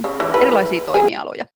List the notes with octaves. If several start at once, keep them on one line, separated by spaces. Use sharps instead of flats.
C#3
E3
B4
G#4